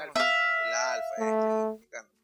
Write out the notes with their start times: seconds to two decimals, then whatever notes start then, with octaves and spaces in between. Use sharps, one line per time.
0.16 E5 F5
1.19 A3